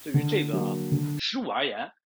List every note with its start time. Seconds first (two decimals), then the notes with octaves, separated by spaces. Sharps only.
0.14 D3
0.53 F#3 A#3
0.91 D3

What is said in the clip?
对于这个失误而言，